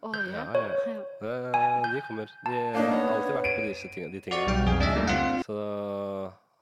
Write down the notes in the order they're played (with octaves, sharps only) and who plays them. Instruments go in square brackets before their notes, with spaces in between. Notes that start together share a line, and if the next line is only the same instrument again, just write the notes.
[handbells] G6
C#5
G#5
G6
A5
[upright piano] A#3 D4 D#4 [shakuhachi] C#5
[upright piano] B3
D7 D#7
[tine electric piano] F#4 D5 C#6
B1 G3 G5 F6
F2 G#4 G#5
C#2 D4 D#5 E5
G3 A3 A#3 D#4
C4 F4 F5 F#5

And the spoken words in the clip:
Oh, ja. ja, ja. ja. Eh, De kommer. De har alltid vært på disse ting, de tinga der. Så